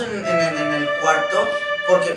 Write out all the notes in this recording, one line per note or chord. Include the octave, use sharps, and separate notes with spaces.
E5
D5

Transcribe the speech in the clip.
en, en, en- el cuarto porque